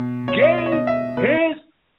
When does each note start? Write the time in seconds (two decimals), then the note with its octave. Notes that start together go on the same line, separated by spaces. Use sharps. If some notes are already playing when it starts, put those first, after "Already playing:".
Already playing: B2
0.28 B2 C#5
0.42 D#5
0.58 D#5
0.66 C#5
0.72 B2 D#5
0.87 E5
1.17 B2 B4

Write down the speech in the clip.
gave his